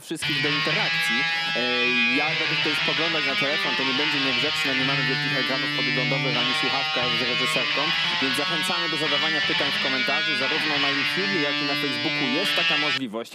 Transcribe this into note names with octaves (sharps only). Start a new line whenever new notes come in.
D3
D#3
E3
D#3
D3
D#3
E3
G#3
G#3
G#3
G3
F3
D#3
D3
D#3
D#3
D#3
D3
D3
D#3
D#3
D3
D#3
E3
F3
F#3
G3
E3
F3
F#3
G3
G#3
A3
D#3
D#3
D3
E3